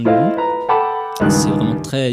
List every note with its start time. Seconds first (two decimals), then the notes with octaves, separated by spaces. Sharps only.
0.05 A3 E4 F4 C5 D#5 F5
0.37 B4 A#5
0.68 A4 F#5 G5 A5 B5 D6
1.20 C#2 G2 D#3 G3 F#6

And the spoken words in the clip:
debout. C'est vraiment très,